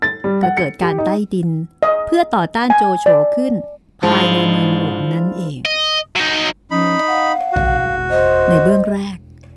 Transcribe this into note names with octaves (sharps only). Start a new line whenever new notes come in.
A6
G3
F#5
C#7
G4
D#4
D#5
G#5
D5
G#2 F3 G#3 D4 E4
D#5
F#3 D#4
F3 C#4 D#4 B5
F5 F#5
F#4
C5 D#5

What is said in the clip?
ก็เกิดการใต้ดินเพื่อต่อต้านโจโฉขึ้นภายในเมืองหลวงนั่นเองในเบื้องแรก